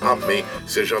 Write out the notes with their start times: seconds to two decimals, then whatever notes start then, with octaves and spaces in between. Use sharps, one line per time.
0.02 A2 F#3 C5
0.22 D5
0.26 C#5